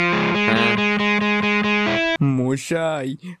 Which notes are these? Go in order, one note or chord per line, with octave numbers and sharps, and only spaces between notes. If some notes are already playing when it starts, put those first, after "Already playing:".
Already playing: F3
G#3
G#3
G#3
G#3
G#3
G#3
G#3
G#3
E4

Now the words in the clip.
হ্যাঁ। মশাই